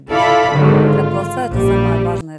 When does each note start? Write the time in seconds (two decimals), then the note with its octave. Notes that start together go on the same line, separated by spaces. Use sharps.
0.12 E4 F4 A4 D5 F5 B5
0.53 G#1 G#2 D3 D#3 F#3
0.87 F4
1.52 A#1 G3 G4